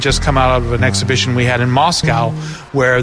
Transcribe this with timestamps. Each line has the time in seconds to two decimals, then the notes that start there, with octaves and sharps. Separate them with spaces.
0.09 E1
0.79 G2
2.03 D#3